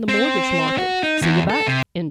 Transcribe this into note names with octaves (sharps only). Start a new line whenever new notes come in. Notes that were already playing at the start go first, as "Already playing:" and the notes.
C4
F#4
D#4
E2
A4
C3